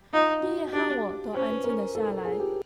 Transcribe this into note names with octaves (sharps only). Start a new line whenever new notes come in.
D#4 F4
F#4
D4 G4
C#4 C5
B4
A#4
A4
A4
G#4
G4